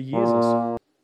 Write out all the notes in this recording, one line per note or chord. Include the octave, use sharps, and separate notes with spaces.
A#2